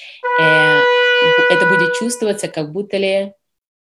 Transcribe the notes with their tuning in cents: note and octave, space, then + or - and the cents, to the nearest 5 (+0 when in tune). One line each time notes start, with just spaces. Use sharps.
B4 -10